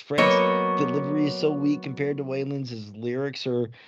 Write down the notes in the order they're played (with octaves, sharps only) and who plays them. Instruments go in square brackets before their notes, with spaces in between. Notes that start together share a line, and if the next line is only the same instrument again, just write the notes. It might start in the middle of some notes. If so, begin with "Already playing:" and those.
[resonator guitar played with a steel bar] F#3 A#3 B3 C#5 D#5